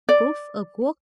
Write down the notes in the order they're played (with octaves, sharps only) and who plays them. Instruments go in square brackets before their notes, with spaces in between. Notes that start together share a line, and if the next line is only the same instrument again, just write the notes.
[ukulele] D5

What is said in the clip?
Proof of Work,